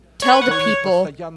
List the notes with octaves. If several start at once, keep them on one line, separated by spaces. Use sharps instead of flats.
C#5
B4
F#5
C#5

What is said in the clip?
tell the people